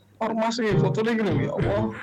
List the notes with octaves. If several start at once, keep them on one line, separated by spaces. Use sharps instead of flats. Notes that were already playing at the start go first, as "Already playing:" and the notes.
C3 D#3
A#2 D3
G2 A#2
A2